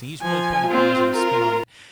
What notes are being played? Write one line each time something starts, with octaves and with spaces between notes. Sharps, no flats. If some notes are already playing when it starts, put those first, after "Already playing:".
F3 G#5
C4 F4
F4 A#4